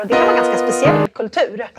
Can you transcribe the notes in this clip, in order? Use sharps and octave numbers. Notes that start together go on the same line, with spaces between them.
B3 F4 A#4 D#5
D#3 G#3 D4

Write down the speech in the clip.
Och det kan vara ganska speciell kultur.